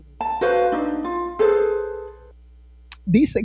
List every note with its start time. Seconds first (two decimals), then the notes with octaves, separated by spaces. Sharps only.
0.21 A5
0.41 F#4 B4 C5 F5
0.72 D4 D#4
1.04 F4
1.39 G#4 A4 B4 C5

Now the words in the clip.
dice de los piratas? dice